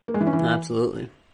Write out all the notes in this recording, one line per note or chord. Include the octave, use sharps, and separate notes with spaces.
A#3
G#3
E3
C#4
E3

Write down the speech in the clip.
Absolutely.